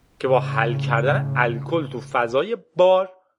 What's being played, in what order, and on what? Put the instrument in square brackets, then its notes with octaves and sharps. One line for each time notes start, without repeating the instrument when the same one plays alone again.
[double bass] A2 C#3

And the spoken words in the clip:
که با حل کردن الکل تو فضای بار